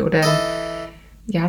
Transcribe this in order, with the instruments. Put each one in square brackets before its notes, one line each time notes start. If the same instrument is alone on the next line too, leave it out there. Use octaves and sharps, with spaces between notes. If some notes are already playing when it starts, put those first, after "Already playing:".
[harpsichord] E3 A4 D#5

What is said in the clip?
oder ein, ja,